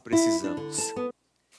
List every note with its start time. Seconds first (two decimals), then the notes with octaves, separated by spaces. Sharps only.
0.12 E4
0.44 D4
0.57 D3
0.78 A5
0.96 B3